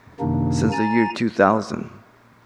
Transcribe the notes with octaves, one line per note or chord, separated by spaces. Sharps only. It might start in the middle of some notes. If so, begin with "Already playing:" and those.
F#2 C3 D#3 A#3 D4 D#4
G#5 A#5 A6